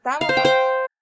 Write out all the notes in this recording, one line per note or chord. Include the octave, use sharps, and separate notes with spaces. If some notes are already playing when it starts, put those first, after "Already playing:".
F5
C5
G5
C5